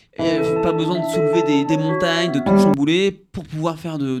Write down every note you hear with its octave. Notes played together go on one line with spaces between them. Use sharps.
E3 E5
A4
E3
A5
D4
E5
A4
A5
D4
C#5
F#4
E5
B3
G3 C#5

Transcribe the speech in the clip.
euh, pas besoin de soulever des, des montagnes, de tout chambouler pour pouvoir faire de,